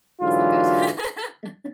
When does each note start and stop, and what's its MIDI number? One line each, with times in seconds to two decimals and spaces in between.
0.21 0.90 44
0.21 0.90 50
0.21 0.90 52
0.21 0.90 54
0.21 0.90 65